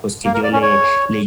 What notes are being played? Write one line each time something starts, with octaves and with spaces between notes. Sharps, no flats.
A#3
A#4
D5
C#4
C#5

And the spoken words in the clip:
pues que yo le, le